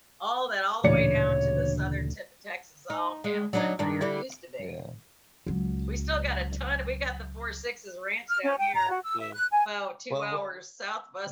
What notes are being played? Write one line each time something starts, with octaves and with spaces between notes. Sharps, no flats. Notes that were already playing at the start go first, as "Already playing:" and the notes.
A1 D2 A#2 C#3 E3 C#5 D5 C#7
D#4
G#3
F#3 D4 D#4
G2 D#3 D4
D3 G3 E4
C#2 F#3
F6
C#4
G5
A#5
F#4
E6
E5
F#6
G#5